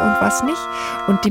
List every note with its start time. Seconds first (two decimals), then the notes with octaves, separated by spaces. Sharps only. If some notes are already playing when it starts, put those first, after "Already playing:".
Already playing: C4 F4 F5
0.45 A#3 F4 E5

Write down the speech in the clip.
und was nicht. Und die